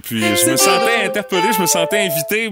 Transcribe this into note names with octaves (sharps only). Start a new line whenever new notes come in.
F4 C5
G4
A4
D5
E5
E5